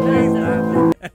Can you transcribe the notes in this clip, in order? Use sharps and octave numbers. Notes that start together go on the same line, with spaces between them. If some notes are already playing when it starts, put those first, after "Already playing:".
Already playing: A1 A2 E3 C5
A1 A2 E3
A1 A2 E3
A2 E3